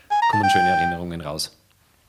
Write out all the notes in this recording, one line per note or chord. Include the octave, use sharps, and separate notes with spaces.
G#5
A#5
A5
G5